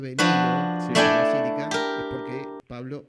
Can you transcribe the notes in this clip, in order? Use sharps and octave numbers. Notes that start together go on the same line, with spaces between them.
F3 D4 F#4 B4
A3 D4 E4 D5 G5 G#5
G4 A#4